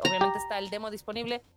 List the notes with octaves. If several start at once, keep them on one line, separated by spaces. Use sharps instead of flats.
A#5
G4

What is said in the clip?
obviamente está el demo disponible.